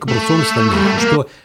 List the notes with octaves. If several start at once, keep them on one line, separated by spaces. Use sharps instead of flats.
A3
G3
A3
A#3